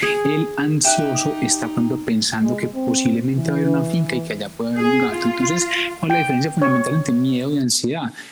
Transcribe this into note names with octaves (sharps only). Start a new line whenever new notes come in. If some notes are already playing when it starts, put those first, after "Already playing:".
G#4
D#4 G4 E5 G5 F#6
G#3
C4
E3
G#4
F4
G5
C#5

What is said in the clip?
El ansioso está, por ejemplo, pensando que posiblemente va a haber una finca y que allá puede haber un gato. Entonces, ¿cuál es la diferencia fundamental entre miedo y ansiedad?